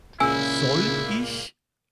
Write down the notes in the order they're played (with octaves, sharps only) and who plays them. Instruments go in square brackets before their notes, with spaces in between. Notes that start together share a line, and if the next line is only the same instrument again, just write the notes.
[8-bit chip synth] C#2 A#2 A#3 [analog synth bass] C#3 [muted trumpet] E4 [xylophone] G#5 E6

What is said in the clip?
soll ich